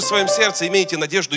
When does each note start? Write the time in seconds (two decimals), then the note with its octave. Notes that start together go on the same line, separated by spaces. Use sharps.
0.02 C5
0.11 D5
0.19 G5
0.28 D5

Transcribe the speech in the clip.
в своем сердце имеете надежду